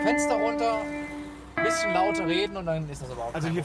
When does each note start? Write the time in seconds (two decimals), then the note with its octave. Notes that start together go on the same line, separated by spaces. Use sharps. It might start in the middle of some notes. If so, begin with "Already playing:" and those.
Already playing: D4
1.58 E4